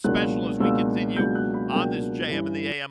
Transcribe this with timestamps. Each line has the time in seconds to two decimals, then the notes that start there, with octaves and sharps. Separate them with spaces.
0.04 C#2 B2 F#3 A#3 D4 F#6
0.60 C#2 B2 F#3 A#3 D4 E6
1.16 C#2 B2 F#3 A#3 D4 G6
1.35 F#6
1.54 B5
1.72 C#2 B2 F#3 A#3 D4 G5
2.28 G2 E3 G3 C#4